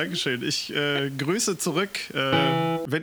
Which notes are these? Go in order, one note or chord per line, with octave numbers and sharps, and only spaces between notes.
E3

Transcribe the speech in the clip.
danke schön. Ich äh, grüße zurück. Äh, wenn